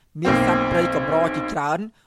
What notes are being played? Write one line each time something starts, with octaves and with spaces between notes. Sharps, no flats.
B1 A#3 C4